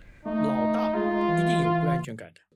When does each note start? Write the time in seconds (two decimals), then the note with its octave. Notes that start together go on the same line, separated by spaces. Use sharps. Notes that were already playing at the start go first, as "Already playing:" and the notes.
0.25 A3 D#4
0.94 G#3 F4
1.28 E3